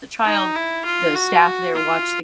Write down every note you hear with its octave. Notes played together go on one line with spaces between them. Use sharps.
D#4
E4
F4
F#4
F4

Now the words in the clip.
the child the staff there watch the